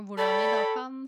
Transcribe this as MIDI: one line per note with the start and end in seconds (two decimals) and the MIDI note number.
0.18 0.77 69
0.18 0.76 73
0.18 0.63 74
0.18 0.76 79
0.18 0.76 83